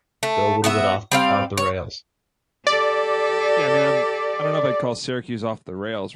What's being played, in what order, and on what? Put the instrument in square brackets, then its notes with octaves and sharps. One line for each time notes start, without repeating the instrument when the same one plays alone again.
[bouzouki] A3
B3 F#4 E5
G3 C4 F5
C#5
[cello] G4 A4 [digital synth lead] D5